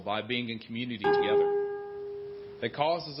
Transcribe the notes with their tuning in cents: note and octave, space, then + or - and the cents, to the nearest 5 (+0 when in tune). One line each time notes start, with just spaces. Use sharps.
G#4 -40